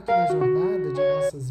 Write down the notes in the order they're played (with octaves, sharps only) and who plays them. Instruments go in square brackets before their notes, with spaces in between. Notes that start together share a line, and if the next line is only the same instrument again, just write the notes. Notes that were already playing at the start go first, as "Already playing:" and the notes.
[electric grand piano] A#4 [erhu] F5
[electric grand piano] F#4
F#4
[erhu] C#5